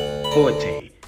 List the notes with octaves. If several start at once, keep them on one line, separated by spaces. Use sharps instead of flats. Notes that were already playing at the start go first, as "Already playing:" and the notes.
Already playing: D2 F#5
B5
D3 A#5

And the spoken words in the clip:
14.